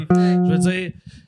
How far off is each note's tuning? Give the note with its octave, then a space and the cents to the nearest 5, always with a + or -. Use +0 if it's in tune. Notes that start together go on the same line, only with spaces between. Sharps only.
F3 +45